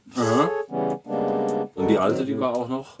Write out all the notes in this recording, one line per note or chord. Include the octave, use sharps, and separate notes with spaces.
G#4 A4 C#5
C#3 E3 G3 B3 C#4
C#3 G3 G#3 A#3 B3 D4
D3 G3 G#3 F#4 A4 A#4
D#3 F#3 C4
A2